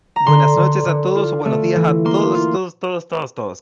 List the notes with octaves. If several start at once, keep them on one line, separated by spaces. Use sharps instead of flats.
A#5
D3 C6
D3
D3
F4
A3
E3
A#3 C6
F4